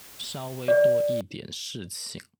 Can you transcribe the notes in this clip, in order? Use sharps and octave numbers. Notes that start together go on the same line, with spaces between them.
D5